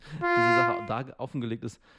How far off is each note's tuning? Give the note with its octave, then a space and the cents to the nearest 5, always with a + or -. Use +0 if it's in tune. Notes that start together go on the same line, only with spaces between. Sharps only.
F4 -10